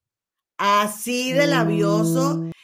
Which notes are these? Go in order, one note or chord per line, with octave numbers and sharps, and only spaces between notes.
E3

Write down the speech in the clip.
Así de labioso